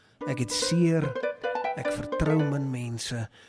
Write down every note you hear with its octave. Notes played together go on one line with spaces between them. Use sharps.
D4 B4
B4
B4 C5
B4 C5
C5
B4 D5
B4 D5 F5
A5
E5 G5
D4 B4 D5
C5
A4 E5
B4 D5